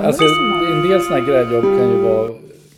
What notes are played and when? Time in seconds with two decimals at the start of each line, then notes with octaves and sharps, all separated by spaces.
0.19 F4 D#6 C#7 F#7
1.63 G3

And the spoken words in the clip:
Alltså, en del sådana här grävjobb kan ju vara